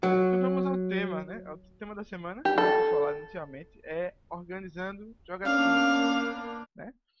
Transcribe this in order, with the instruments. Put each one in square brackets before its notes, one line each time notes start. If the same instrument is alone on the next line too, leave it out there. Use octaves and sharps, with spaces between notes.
[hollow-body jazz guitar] F#3
[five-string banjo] G4
A4
[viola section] A#3 B3 D4 [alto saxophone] C#4 [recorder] F5